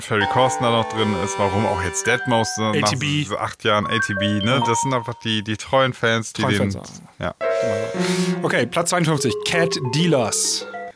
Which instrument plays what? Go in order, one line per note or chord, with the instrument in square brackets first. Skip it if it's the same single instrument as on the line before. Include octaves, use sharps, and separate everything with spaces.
[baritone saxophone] D3 [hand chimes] B4 G5 A#5
[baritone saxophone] A3
G3
[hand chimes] F#5 G6
[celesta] C#6
G6
D5
G7
A#5
[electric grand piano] A#4 C5 C#5 E5
F3 F#3
[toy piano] G#4
C6
B5
G4
F#4
A5
A4
A4
D#6
E4
B4
F5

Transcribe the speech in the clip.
Ferry Corsten da noch drin ist, warum auch jetzt Deadmau5 so nach ATB. so acht Jahren ATB, ne? Ja. Das sind einfach die, die treuen Fans, die Treuen den, Fans, ja. so. Okay, Platz 52, Cat Dealers.